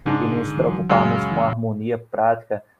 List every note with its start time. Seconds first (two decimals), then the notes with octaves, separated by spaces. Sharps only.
0.06 G#2 C#3 G#3 D4
0.47 D3
0.58 E3
0.68 F#3
0.79 F#3
0.89 F#2 C#3 F#3 G#3
1.31 E3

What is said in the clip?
e nos preocuparmos com a harmonia prática